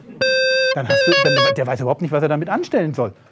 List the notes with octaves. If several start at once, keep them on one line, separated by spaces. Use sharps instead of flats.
C5
C#5
C5
C#5
C5
C#5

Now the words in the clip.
Dann hast du, dann, der weiß überhaupt nicht, was er damit anstellen soll.